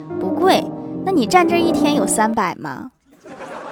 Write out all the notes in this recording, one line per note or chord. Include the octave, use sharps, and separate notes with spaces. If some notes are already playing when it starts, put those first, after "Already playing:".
Already playing: D#3
G#2 F4
D#4
G3 D4
C4
A#1 A#3
D#3
C3
F2
F2
G3
A#2 G#3
A#3
A#1 C4
D4
A#1
F3
D#4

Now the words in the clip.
：“不贵，那你站这一天有三百吗？”